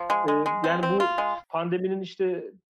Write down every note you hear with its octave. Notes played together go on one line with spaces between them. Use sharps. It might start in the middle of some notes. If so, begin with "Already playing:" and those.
Already playing: F3
G#3
G#3
G#3
C4
C4
F4
G#3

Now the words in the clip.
E, yani bu pandeminin işte